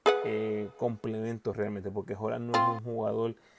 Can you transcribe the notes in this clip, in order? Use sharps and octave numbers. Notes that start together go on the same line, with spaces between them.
G#4 B4 F#5
C4 F4 C6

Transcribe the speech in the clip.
eh, complemento realmente, porque Holland no es un jugador